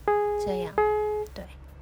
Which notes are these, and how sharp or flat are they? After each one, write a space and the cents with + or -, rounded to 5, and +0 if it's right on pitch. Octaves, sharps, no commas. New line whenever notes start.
G#4 -5
G#4 +30